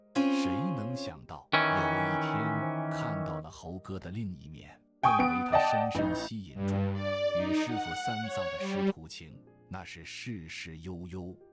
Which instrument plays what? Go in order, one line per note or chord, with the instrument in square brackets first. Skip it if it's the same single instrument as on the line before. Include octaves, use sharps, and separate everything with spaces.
[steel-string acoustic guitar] C4 C#4 F4 G#4 C#5 F5
[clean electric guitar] D#3 E3 C#4
[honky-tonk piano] G5 G#5 C#6 D#6
B3 D7
D5 D#5 F#5 G5 A5
A1 D#4
[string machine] G2
D5
D#4
F#5
C#5
G3